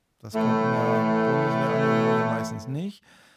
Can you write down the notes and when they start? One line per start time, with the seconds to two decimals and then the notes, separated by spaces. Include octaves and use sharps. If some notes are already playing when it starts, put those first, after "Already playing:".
0.34 A2 E3 A3